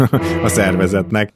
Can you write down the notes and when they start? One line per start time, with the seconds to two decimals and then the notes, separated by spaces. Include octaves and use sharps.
0.12 F2 E3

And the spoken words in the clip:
a szervezetnek.